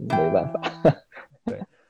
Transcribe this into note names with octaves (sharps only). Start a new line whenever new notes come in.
E3 G5